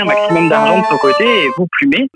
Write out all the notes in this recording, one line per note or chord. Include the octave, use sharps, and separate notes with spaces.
G#3
A4
A3
A5
D5
C5